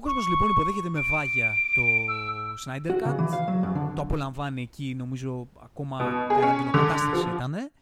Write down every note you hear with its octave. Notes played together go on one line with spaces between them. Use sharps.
C#6
D7
E6
F#4
C#3
E3
F5
F#3
F#2
D3
B2
G#4
C#4
D3
F3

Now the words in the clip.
κόσμος λοιπόν υποδέχεται με βάγια το Snyder Cut, το απολαμβάνει εκεί νομίζω ακόμα καραντινοκατάσταση ήταν,